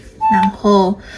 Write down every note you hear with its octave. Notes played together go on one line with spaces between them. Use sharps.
A5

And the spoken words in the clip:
然后。